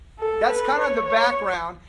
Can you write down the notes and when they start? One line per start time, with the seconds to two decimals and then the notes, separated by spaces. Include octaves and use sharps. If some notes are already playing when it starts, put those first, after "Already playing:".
0.19 A4
0.48 B4
0.77 C#5
1.05 C#5